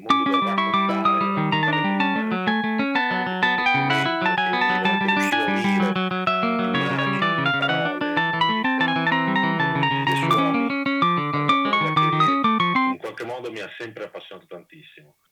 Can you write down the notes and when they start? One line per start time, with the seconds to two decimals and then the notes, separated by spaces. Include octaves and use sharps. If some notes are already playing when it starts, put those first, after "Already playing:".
0.10 C#4 D6
0.26 C#4
0.34 D6
0.42 G3
0.58 E4 C#6
0.74 G3 D6
0.89 E4
1.05 G3 D#6
1.21 G3
1.37 D#3
1.52 D#3 A#5
1.63 A5
1.68 D4 A#5
1.84 G3
2.00 C#4 A5
2.16 A3
2.32 F#3
2.47 A3 G#5
2.64 A3
2.79 C#4
2.95 B3 A5
3.11 F#3
3.26 F#3
3.43 B3 A5
3.58 B3
3.66 G5
3.74 C#3
3.90 E4 F#5
4.06 E4
4.22 F#3 A5
4.38 F#3 G#5
4.53 B3
4.61 A5
4.70 F#3
4.85 G3 A5
5.01 G3
5.08 A5
5.17 D4
5.32 D4 G#5
5.48 G3
5.64 G3
5.80 F#3
5.96 F#3
6.11 F#3
6.27 F#3 E5
6.43 A#3
6.59 F#3
6.74 C#3 C#5
6.90 C#3
6.99 C#5
7.06 G3
7.22 E3 D5
7.38 C#3
7.46 F5
7.54 C#3
7.62 F5
7.69 E3 F#5
7.85 D4
8.01 D4
8.17 E3 A5
8.33 E3
8.41 B5
8.49 A3
8.64 C4 A5
8.80 E3 A5
8.88 G#5
8.96 E3
9.07 A5
9.12 C4 A#5
9.28 G3
9.36 A#5
9.43 E3
9.59 C#3 A5
9.75 C#3
9.83 A#5
9.91 C#3
10.07 C#3 A#5
10.23 E3
10.31 D6
10.38 C#4
10.54 A#3
10.70 C#4
10.86 C#4
11.02 F3 D6
11.17 D3
11.34 D3
11.49 C#4 D6
11.65 G#3
11.73 C#6
11.81 D#3
11.96 D#3 D6
12.12 D#3
12.20 D#6
12.28 C#4
12.44 A3 D6
12.60 F3 C#6
12.75 C4 C6